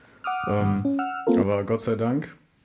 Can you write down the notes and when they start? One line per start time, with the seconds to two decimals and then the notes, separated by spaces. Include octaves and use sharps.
0.24 F#5 D6 D#6 F6
0.85 C#4
0.99 F#5 E6 F6
1.27 A#3 C4 F4 A4 A#4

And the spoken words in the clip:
Ähm. Aber Gott sei Dank,